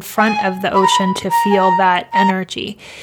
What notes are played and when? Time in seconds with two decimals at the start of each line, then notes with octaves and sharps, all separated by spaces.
0.17 G#5
0.74 B5
0.82 A#5
0.89 B5
1.29 A#5
1.50 G#5
1.57 A#5
2.12 A#5